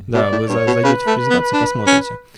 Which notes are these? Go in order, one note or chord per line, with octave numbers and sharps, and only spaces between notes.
B2 D5
A2
G2 C#5
B2
C#3 B4
A3
B3
D4
C#4